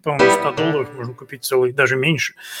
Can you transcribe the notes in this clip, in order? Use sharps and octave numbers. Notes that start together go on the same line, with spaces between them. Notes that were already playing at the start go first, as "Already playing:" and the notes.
G3 B3 E4
D3